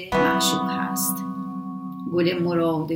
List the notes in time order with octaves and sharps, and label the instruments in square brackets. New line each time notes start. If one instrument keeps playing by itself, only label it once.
[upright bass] D#3 G3 [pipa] E3 B3 [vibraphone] F#3 C4 C#6